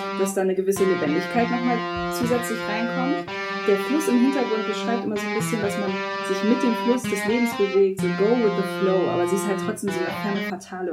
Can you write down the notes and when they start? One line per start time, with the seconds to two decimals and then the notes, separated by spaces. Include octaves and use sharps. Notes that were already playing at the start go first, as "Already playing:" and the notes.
Already playing: G3
0.77 F3
1.07 F3
1.39 F3
2.23 E3
2.33 F3
3.28 G3
5.16 G#3
5.40 E3
5.64 F3
5.87 G3
7.04 G#3
7.29 A#3
7.52 C4
7.99 F3
9.88 E3
10.07 G3
10.11 F3
10.35 G#3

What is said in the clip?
dass da eine gewisse Lebendigkeit nochmal zusätzlich reinkommt. Der Fluss im Hintergrund beschreibt immer so ein bisschen, dass man sich mit dem Fluss des Lebens bewegt, so go with the flow, aber sie ist halt trotzdem so eine Femme fatale